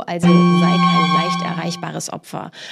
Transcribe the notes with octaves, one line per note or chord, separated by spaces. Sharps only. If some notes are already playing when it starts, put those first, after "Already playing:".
F3 G5 C#6